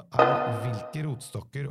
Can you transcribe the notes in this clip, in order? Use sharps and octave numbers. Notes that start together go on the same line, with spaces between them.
B3 F4 D#5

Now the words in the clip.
er hvilke rotstokker